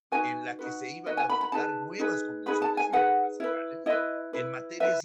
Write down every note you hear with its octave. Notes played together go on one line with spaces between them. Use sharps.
D#4 F#4 B4 G#5
D#4 F#4 B4
D#4 F#4 B4 D#5
G#5
B5
B5
D#4 G#4 B4 A5
D#4 G#4 B4
D#4 G#4 B4 B5
A5
G#5
D#4 G#4 B4 F#5
E4 B4
E4 B4 D#5
E4 B4
E4 B4 E5